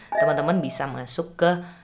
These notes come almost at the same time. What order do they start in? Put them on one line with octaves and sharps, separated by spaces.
G#5 D#5 E5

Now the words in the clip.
teman-teman bisa masuk ke